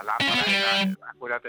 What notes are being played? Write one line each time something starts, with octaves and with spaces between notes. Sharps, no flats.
C#4
F4
B3
G#4
G3